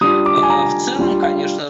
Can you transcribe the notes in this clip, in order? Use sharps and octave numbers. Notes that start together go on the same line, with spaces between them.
G3 D4 F4 D#6
D6
G#5
A#5
G3 D4 F4
F5